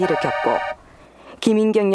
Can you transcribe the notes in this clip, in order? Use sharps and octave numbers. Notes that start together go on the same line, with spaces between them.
D5 D#5 F#5 G5 A#5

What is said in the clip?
일으켰고 김인경